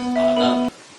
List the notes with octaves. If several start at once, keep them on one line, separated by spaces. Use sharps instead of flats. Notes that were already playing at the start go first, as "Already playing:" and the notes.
Already playing: B3
E5
B3 B5